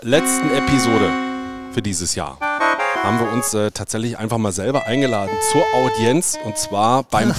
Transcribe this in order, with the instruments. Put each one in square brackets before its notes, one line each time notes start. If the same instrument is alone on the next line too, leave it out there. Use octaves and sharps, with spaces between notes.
[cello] C4 F#4
[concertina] D4 D5 G5
D4 E4 C5 D#5 C#6
G#4 C5 C#5 F5 G5 A#5
E4 F#4 C6
G#4 C#5
[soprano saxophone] E5
A4
D#4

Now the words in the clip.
letzten Episode für dieses Jahr haben wir uns äh, tatsächlich einfach mal selber eingeladen zur Audienz und zwar beim